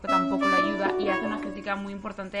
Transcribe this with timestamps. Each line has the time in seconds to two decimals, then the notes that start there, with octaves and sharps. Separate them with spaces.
0.08 C#4 E5
0.42 D4 D5
0.57 D4
0.63 E4
0.85 F#4
1.03 F#4
1.08 E4 C#5
1.24 D4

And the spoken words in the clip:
que tampoco le ayuda y hace una crítica muy importante